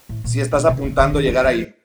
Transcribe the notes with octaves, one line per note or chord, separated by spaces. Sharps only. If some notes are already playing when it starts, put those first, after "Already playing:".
A2
A#2
B2
C3
D3
D3
D#3
E3
F3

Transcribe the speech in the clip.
si estás apuntando a llegar ahí.